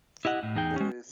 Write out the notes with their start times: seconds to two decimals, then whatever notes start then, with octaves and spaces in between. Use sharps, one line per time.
0.25 E4 G4 D#5 F#5
0.43 A2
0.55 E2 D#4 G#4 G5
0.76 G#3 C#4